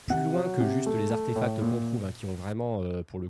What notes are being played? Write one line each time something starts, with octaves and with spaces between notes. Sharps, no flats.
C3 F#5
F#3
C3
A3
A3
A2
A#2